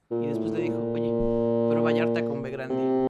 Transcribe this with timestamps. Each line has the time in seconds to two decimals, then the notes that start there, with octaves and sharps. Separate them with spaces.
0.11 A#2
0.33 A2
0.58 A#2
2.70 C3